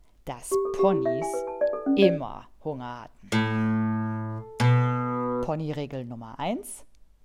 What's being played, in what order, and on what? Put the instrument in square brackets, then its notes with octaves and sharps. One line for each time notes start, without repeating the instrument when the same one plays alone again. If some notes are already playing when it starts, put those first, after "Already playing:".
[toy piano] G4
A4
G4
E4
E5
G#5
B4
A5
D5
A4
C#4
D5
[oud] A2
B2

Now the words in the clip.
dass Ponys immer Hunger hatten? Ponyregel Nummer 1.